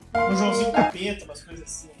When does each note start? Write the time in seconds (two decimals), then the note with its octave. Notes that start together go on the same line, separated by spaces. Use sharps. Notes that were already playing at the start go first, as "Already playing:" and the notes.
0.15 A#3 F5 C6
0.26 B3
0.47 A#3
0.74 D#4 F5 G#5